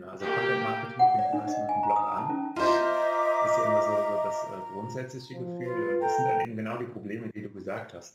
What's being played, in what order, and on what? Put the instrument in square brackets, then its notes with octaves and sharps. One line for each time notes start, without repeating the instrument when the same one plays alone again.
[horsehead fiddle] A#3 [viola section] G4
[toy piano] F#5
D5
D4
D#5
G#5
A#5
D#6
A5
C#4
[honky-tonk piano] F4 C5 [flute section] D#5 E5 D6 [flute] A#5
[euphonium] F3
[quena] F4 [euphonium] B4
[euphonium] A4 [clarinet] G5 [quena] A#5